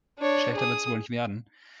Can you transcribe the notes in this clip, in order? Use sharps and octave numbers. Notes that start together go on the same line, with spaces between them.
D4 C#5
G#4 D#6